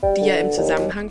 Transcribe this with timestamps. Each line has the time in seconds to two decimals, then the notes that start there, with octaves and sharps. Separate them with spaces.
0.03 G3
0.21 D3
0.57 D#2